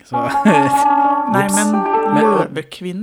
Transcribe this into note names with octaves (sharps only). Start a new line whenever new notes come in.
C#4
C#4
D4
C#4
C#4
D4
C#4
D4
D4
G4
G4
A4
C#5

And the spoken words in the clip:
Så Nei, men 'Løvekvinnen'?